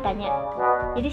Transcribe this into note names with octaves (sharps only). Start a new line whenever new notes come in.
C#3
B2